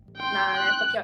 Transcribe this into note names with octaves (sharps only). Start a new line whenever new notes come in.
G5 C6
F#6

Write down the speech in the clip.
na época